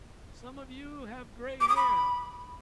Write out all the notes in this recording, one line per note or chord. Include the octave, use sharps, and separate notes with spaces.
D6
D#6
B5